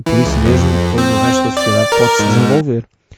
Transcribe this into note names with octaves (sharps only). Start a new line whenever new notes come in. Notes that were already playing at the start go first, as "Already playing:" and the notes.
E3
C#2
F2
C4
D5
A#4
G#2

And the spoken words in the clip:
por isso mesmo depois o resto da sociedade pode se desenvolver.